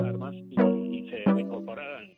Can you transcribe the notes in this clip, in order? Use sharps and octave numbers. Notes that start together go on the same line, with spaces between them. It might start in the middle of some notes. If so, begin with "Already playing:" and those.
Already playing: A#2 F#3 C#4 F#4 C#5
G3 B3 E4 A#4 C#5
G3 C#4 E4 B4 D5